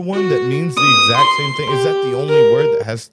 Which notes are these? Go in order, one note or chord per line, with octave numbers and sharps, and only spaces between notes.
F#4
D#6
C6
G4
A#4